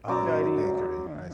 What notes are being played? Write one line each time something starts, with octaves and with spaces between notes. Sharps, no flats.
F#2 D5 A#5